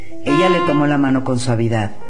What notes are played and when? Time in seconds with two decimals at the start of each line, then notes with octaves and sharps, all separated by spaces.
0.28 F4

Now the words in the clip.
Ella le tomó la mano con suavidad.